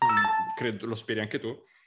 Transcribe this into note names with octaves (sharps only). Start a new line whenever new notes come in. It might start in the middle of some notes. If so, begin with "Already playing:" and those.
A#5
E6
A6
A5